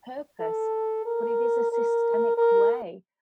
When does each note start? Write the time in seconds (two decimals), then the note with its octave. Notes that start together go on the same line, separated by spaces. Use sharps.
0.40 A4
1.06 A#4
1.72 A#4
2.37 A#4